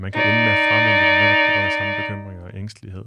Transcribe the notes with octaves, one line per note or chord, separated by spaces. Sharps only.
D#4 D5